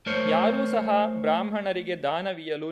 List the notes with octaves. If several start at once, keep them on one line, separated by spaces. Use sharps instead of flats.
A3 A#4 C5 C#5